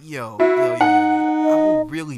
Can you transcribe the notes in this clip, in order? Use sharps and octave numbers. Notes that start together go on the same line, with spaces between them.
E4 F#4
D#4 F#5
D#5